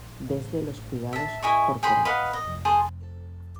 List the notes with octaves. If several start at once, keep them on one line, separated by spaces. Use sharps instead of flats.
E5 A5
E4 G#4 D#5 C#6
G#4 G5 B5 C6
B4 D#5 F5 F#5
D#5
G#4 C5 A5